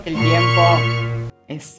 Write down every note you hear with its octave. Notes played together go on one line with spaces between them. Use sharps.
A#2 C6 C#6 F6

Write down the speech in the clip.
que el tiempo es